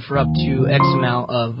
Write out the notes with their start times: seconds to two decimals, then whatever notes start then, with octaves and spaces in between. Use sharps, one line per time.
0.15 D#2
0.36 F3
0.58 C#3
0.80 F3 C6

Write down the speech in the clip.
for up to X amount of